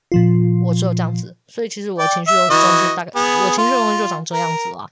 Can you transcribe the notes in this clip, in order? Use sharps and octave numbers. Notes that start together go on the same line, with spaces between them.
A#2 F3 F4
D5 G5
E5
E3 F#4 D#5
B3 G#4
F4
A#4